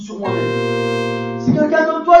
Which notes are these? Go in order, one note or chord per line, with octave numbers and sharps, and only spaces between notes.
A#2 A#3 B3 F4 G4 A#4 C5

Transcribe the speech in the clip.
sur moi-même. Si quelqu'un comme toi